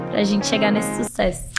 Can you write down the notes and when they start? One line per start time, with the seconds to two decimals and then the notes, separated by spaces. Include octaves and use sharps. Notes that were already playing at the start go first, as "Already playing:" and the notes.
Already playing: D#2 C#3 F3 A#3 C4 D#4
0.41 C#4
0.52 C4
0.64 A#3
0.76 G#3